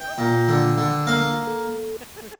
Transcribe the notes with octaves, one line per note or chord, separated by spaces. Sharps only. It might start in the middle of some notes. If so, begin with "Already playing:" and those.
Already playing: G5
A#2
D3
D3
A#3 F5